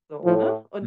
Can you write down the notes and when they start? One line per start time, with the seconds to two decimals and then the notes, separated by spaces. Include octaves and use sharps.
0.25 A2 F3